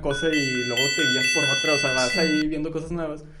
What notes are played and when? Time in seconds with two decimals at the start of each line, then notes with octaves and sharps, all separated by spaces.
0.11 F#6
0.33 B6 E7 G7
0.55 F#6
0.77 B6 E7 G7
0.99 F#6
1.21 B6 E7
1.43 F#6
1.65 B6 E7
1.87 F#6
2.10 B6 E7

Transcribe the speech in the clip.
cosa y luego te guías por otra, o sea, vas ahí viendo cosas nuevas.